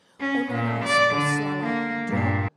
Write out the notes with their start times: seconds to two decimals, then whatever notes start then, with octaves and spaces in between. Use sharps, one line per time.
0.20 C#4
0.52 A#2
0.84 D5
1.14 D3
1.63 A#3
2.09 G2 A#2